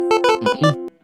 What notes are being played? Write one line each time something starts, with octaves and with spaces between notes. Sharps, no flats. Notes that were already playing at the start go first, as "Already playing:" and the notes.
Already playing: C4 F4
A4
B4
A4
B4
D5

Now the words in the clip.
Mhm.